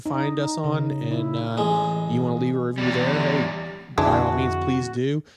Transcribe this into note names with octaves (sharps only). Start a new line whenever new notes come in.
D#4
C#3
E4
A1 G#3
E2 G3
F2 D3 E3 G#3 C4 D4 F#4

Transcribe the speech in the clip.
find us on and uh, you want to leave a review there, hey, by all means, please do,